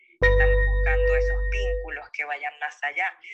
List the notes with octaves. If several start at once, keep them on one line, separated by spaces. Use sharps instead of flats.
G1 B4 A#6